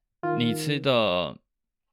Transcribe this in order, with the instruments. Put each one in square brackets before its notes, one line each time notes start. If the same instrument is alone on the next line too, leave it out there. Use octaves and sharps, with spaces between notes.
[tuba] D#3 [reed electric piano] F4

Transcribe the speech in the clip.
你吃的